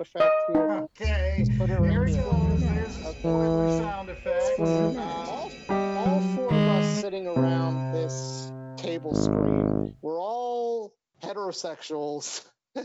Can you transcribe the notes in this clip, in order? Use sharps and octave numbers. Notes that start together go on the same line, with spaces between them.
D#5
D#4
D2
A1 B2 G#3
C#2 G2 D#3 G3
D#2 D#3 F3
E3
C5
E3
G3 G4 D#5
F#3
D#3 G#3
C3
G#1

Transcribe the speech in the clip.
effect here? Okay, Put it right there here. goes. There's a Okay. spoiler sound effect. Spoiler Uh, all, all four of us sitting around this table screen, we're all heterosexuals